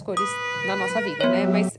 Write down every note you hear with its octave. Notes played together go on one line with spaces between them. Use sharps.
B4 D#6
F#3 B3 G4 C#5 E5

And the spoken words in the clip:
cores na nossa vida, né? Mas